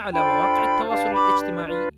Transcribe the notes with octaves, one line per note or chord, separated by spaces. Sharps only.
D4 F4 A4 C5 G5 B5
D4 G4 B4 F5 A5
B5 D6
D4 F4 B4